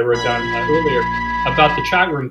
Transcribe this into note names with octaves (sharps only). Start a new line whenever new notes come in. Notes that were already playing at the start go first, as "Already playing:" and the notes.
A#1 B5 G#6 B6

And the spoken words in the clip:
wrote down uh, earlier about the chat room